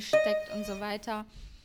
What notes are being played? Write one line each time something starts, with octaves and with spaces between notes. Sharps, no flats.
D#5